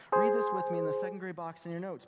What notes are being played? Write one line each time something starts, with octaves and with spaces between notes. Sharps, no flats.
G#4 C5